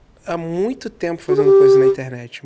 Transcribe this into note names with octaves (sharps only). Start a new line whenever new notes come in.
F#4
G#4
G4